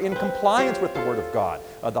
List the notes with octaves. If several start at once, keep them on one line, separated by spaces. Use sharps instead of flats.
C4 B4
F4 G4 C5 C#5
F4 A4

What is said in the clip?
in compliance with the Word of God uh, the